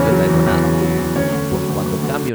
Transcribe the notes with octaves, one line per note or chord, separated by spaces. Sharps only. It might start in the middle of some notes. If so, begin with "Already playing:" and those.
Already playing: E2 C#3 C#4 C#5
F#3
E2
E2
C#3
F#3
E2
D2 C#4 C#5
D3
F#3
D2
D2
D3